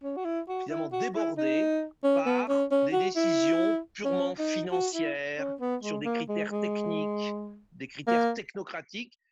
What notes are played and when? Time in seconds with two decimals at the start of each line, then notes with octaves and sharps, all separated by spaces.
0.03 C#4
0.16 F#4
0.25 E4
0.48 F#4
0.70 E4
0.92 F#4
1.15 E4
1.38 D#4
2.04 C#4
2.26 B3
2.49 C#4
2.71 C#4
2.93 F#4
3.16 E4
4.04 C#4
4.38 D#4
4.72 F#4
4.94 E4
5.38 C#4
5.61 B3
5.83 G#3
6.05 A#3
6.29 G#3
6.51 G#3
8.07 A#3